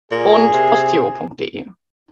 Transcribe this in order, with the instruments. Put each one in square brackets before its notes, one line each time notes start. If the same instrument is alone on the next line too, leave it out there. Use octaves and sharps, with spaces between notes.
[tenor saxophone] A#2 [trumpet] G#4
[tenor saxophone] C3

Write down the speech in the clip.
und posteo.de.